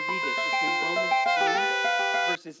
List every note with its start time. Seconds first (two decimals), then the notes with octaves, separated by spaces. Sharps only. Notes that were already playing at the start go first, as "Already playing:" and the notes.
Already playing: C5
0.09 B5
0.23 B4
0.37 E5
0.52 G5
0.67 F4
0.82 B4
0.96 E5
1.11 G5
1.26 C5 F5
1.36 G4 B4
1.47 A4
1.55 G4 B4
1.70 C5
1.84 F5
1.99 G4
2.14 F5